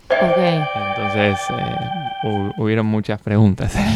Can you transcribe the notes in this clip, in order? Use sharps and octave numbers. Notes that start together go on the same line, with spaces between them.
C5 D5 E5 G5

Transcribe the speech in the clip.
Ok. Entonces eh, hu- hubieron muchas preguntas